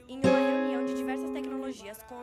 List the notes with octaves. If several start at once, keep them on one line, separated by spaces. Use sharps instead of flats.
C4 G#4 C#5